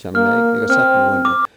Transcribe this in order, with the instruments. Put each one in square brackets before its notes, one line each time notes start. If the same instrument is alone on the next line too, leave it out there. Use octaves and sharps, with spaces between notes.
[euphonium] A#3 [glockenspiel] F6
[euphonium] C4 [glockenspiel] F6
[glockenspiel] D6